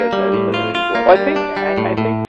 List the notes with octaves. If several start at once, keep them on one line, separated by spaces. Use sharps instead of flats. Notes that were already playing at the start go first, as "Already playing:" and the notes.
Already playing: A#3
G3
A2
F4
F4
A#3
G3
D4
G3
A2
A2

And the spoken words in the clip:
guys noticed an influx? Well, I think I, I think